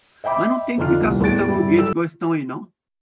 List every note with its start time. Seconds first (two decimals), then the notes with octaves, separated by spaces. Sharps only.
0.24 D#5 E5 G5 B5 D6
0.77 F2 D3 D4 D#4 F4 F6
1.01 D#1 C2
1.21 E2 A2 D5 A6 D7
1.47 G2 G3 E4
1.76 F#3 A4 E6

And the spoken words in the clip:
Mas não tem que ficar soltando foguete igual estão aí, não.